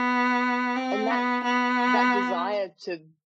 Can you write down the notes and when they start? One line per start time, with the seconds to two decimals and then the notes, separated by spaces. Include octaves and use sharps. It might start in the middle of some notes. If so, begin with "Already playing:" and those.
Already playing: B3
0.76 C4
1.11 B3
1.44 B3